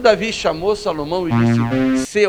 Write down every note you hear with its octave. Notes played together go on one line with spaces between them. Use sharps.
A#2
C3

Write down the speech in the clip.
Davi chamou Salomão e disse: ser